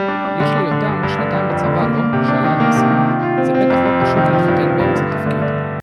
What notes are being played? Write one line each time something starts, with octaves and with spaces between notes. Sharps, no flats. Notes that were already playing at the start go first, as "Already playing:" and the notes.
Already playing: G3
D4
D4
D3
D4
D3
G2
G2
D3
G3
F2
D3
A#3
A#3
C3
D4
D#3
A#3
C3
D#3
F4
F4
C4
C4
F2
F2
C3
D#3
F3
G2
F3
G2
D3
A3
D3
D3